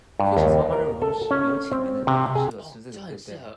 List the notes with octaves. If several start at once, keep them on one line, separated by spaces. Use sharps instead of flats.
G2
D#2
A#4
A4
C#4
C4
C3
G#4